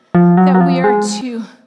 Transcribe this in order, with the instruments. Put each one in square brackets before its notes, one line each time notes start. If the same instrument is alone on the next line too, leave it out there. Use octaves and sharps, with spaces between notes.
[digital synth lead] F3
F#3
F#3
F3
G#3